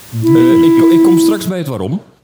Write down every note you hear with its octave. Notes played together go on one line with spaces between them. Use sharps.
E4